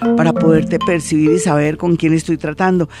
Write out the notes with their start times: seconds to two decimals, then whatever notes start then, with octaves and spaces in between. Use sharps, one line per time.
0.02 A#3 A#4
0.36 F3 A3
0.81 C6
1.26 A4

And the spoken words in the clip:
para poderte percibir y saber con quién estoy tratando.